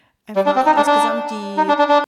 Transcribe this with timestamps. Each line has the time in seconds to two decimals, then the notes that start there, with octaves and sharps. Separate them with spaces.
0.36 G3
0.46 D4
0.56 C4
0.66 D#4
0.76 D4
0.87 D4
1.57 D#4
1.68 D4
1.79 D4
1.89 D4